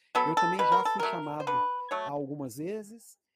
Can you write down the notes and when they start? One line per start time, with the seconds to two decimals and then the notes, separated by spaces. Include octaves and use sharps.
0.15 F#3 B3 A4
0.37 A4
0.59 B2 B4
0.72 A#4
0.85 A4
0.99 F#3 A3 A#4
1.40 C5
1.47 D3 B4
1.91 F#3 A3 C#5